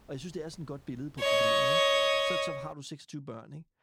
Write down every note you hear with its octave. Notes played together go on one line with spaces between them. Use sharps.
C#5 D#5